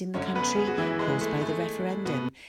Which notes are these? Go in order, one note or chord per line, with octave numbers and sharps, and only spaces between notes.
F#2 D3 F#3 C#4 C#5
B3 B4
G#4
F#4
E3 E4
G#3
A3
A3
B2 B3